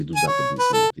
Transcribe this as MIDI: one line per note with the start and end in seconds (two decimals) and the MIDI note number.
0.16 0.27 80
0.27 0.51 73
0.59 0.68 71
0.73 0.88 69